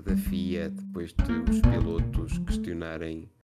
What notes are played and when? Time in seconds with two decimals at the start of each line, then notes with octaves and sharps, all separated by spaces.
0.08 G3
0.26 G3
1.19 C#4
1.29 A#3
1.47 A3
1.64 A#2
1.80 A2
1.98 A#2
2.15 A#2
2.31 F3
2.49 A3